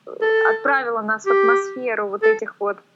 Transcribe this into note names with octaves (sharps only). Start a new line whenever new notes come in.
A4
G4
A4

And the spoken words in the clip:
отправила нас в атмосферу вот этих вот